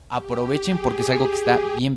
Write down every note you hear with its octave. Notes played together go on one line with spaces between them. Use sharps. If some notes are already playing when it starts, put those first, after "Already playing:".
G4
G#4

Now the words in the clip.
aprovechen porque es algo que está bien,